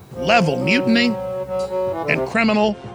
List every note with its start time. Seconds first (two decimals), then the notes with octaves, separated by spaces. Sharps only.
0.14 F3
0.58 F#3
1.47 F#3
1.69 F#3
1.91 E3
2.02 D3
2.13 C3